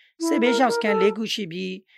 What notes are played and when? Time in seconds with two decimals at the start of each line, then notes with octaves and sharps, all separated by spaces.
0.20 E4
0.44 A#4
0.67 A#4
0.85 A4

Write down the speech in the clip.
စစ်ဘေးရှောင်စခန်း၄ခုရှိပြီး